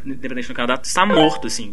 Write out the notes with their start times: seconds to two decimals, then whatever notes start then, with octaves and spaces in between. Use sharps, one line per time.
1.10 C5
1.13 A#4
1.17 E5
1.20 G5
1.23 A5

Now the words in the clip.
independente no Canadá está morto assim